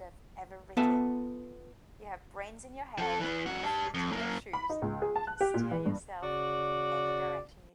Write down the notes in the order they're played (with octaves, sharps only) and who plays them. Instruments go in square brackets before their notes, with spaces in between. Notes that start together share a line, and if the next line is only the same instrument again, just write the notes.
[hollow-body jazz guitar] B3 F4 A4 E5 G#5 A5
[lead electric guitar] F3 A4
E3 B3
G2 F#4
G4 A5
F2
F#2 A#3
[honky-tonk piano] B5
D#4
C#2
G#4
A5
F#6
G4
A#2
E3
G2
[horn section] C#3 F#4 D5